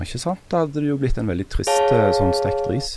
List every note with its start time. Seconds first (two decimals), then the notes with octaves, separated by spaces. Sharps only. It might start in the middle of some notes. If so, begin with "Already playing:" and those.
1.67 G#4 C#5 F5 A5